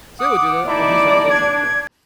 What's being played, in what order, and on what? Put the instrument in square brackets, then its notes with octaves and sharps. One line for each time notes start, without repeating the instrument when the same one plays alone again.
[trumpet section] F#5 D6 [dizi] D#6
[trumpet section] D#4 E4 A5 [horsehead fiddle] D5 [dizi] D6
[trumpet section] D4 [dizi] G#6